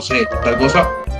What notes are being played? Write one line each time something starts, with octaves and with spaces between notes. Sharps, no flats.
D#5
A#2 F3 C#5
D#5
D#5
A#4
C5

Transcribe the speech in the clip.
sé, tal cosa.